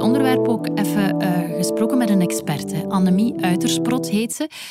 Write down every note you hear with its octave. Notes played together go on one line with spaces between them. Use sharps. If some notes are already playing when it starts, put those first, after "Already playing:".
Already playing: B2 A3 E4 A4
E3 B3 D4
A3 E4 A4 D5
F#2 D3 G3 D4
C3 E3 B3 E4